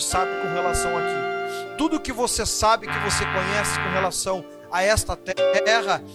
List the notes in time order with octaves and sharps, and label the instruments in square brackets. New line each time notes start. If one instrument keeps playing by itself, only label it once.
[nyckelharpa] G4 [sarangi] F5
[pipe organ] F2 D3
[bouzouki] G4 C#5 F5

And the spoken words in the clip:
sabe com relação aqui. Tudo que você sabe, que você conhece com relação a esta terra,